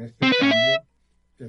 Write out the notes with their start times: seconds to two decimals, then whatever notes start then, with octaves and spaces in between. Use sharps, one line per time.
0.23 C4
0.32 B4
0.41 C#4
0.51 E5